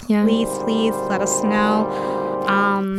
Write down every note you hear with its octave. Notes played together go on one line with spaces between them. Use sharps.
G#1 D2 A#2 G3 C5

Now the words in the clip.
Yeah. please, please let us know. Um,